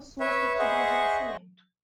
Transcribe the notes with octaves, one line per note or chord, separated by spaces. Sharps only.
B4 C#5 E5
G#4 C5 D#5 E5 F#5 C#6